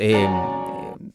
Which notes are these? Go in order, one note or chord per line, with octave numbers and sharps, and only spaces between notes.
F#3 C#4 D5 A#5